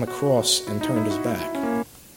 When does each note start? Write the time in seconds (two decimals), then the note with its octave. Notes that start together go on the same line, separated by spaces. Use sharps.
0.07 F#4
0.67 E4
0.81 D#4
0.96 E4
1.11 F#4
1.26 E4
1.40 E4
1.55 C#4
1.63 A#3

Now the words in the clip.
the cross and turned his back